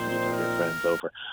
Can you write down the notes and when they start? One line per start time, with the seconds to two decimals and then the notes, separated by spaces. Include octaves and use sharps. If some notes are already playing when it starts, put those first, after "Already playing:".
Already playing: A#2 F3 C4 D#4 C5
0.32 A#4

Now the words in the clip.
for you to have your friends over.